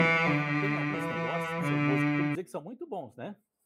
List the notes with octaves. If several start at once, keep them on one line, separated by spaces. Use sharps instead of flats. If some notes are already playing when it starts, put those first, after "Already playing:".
Already playing: E3
D3
E3
D3